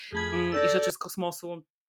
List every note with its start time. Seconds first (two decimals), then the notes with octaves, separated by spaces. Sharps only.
0.12 F2 A3 G#4 B5 G#6
0.52 A4 D5 E6 G6 A#6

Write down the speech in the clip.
mm, i rzeczy z kosmosu